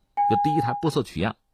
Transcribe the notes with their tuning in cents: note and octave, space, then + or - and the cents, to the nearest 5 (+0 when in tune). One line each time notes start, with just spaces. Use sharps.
G#5 -30